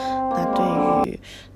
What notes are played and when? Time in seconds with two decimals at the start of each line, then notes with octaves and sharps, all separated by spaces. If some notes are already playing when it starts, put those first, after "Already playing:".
Already playing: C4
0.31 A#3
0.42 G#3
0.53 G3
0.75 D3